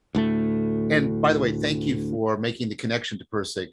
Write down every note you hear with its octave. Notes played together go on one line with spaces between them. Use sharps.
D2 A2 A3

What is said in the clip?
and by the way, thank you for making the connection to Pirsig.